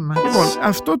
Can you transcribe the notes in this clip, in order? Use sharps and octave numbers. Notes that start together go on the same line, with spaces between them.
B4
B3
B4
G4